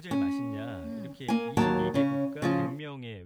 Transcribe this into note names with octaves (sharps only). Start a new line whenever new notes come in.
C#4
A#3 G#5
D#2 F#3 A#4 A5
C#3 C#4
C#3 F3 F4